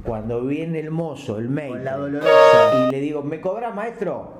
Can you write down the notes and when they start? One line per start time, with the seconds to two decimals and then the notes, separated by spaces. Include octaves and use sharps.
2.26 A#4 C#5 D#5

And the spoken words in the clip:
Cuando viene el mozo, el mail, Con la dolorosa. y le digo, ¿me cobras maestro?